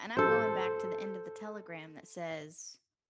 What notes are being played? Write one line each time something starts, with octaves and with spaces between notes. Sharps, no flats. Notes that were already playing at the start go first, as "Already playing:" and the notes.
A4 C5